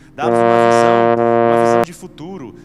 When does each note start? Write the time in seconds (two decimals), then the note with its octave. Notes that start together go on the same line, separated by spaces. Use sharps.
0.24 A#2
1.17 A#2